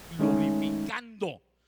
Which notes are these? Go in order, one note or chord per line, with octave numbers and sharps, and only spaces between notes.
D#3 G#3 A3 C#4 D#4